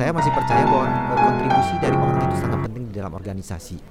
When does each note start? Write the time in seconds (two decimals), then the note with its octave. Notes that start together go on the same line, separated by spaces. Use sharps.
0.18 C2 A#5
0.34 A5
0.50 B2 G#3 G#5
0.67 A5
0.84 C2
1.17 B2 G#3 G#5
1.50 F#2 G5
1.83 C#3 F3 G#3
2.17 F#2
2.49 C#3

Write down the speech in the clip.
saya masih percaya bahwa eh, kontribusi dari orang itu sangat penting di dalam organisasi.